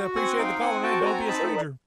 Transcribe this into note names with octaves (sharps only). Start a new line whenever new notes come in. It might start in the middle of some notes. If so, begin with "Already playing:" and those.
Already playing: F#4
C4 F#5 G#5
D#4 F5 G5
C4 F#5 G#5
F#4 G5 A5
C4 G#5 A#5
D#4 A5 B5